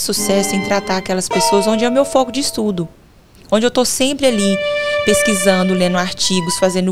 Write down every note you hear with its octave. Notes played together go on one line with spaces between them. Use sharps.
G3 G#3 B3 D4 G4 G#4 C6
A#4 E5
D5
B5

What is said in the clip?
sucesso em tratar aquelas pessoas onde é o meu foco de estudo. Onde eu estou sempre ali pesquisando, lendo artigos, fazendo